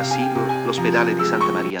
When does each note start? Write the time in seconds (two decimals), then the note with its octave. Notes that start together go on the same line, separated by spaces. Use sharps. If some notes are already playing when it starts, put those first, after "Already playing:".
Already playing: C3 F5
0.11 G#5
0.21 G5
0.35 C3
0.49 G#5
0.77 F3 A#5
1.19 G#3 E6
1.41 C#6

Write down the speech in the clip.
assiduo l'ospedale di Santa Maria